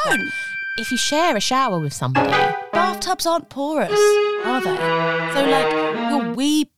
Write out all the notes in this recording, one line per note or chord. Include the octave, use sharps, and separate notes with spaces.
G6 D7
G#2 C#3 D4 G#5 E7
G4 G#4 B4 F#5 G5
G#3 G4
G#4
F#4
E3
D#3
A#3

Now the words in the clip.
but don't. If you share a shower with somebody, bathtubs aren't porous, are they? So like your wee